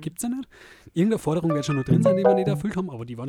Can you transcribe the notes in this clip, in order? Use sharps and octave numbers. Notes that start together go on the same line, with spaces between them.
D5 D6
D6 D#6 A6 D#7
B2 E3
C#5 C7
B4 D#5 F#5 G5
D3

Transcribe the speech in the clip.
Gibt es ja nicht. Irgendeine Forderung wird schon noch drin sein, die wir nicht erfüllt haben, aber die waren